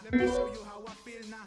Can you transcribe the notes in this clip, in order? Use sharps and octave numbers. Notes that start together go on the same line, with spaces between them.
B3
F#4
B4
C#5